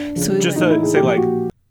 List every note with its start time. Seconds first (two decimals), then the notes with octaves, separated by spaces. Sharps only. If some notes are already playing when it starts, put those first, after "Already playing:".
Already playing: D4
0.16 C#3 F3
0.56 A2 E3 D#4
0.70 E4
0.83 G#4
0.96 A#2 G4
1.02 F3
1.17 F#4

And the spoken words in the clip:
So we Just went to say like